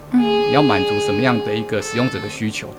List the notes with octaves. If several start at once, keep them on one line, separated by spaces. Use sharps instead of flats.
G#4
A4